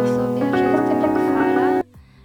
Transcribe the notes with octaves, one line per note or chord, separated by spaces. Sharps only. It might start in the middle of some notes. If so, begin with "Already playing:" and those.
Already playing: B2 G#3 B3
C#4
F#4
G#4
D#4
F#4
D#4
D#4
F#4
C#4
F#4
F#4